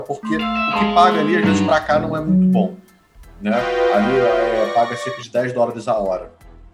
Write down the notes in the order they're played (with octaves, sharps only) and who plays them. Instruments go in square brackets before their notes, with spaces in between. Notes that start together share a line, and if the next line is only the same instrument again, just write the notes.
[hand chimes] A3 C6
[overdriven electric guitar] F5 [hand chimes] C6 E6
[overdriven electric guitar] E5 [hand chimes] F5
[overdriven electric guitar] G#3 [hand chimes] F5 [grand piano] A5 C6 D#6
[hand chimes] A#3 G#4
[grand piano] G2 [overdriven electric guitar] F#3 [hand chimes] D#4
[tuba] E1
F#3
[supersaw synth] F4 F#4 B4 D#5 F5 G5
D5 C#6 A#6